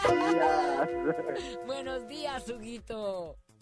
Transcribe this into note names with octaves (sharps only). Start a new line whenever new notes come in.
F4 B4